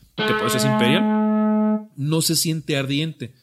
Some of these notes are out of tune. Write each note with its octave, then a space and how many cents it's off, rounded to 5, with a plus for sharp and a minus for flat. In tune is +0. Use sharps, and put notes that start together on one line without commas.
A3 -45